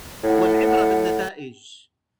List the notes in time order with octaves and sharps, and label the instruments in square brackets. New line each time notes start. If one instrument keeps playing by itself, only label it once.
[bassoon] A2 [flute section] F#5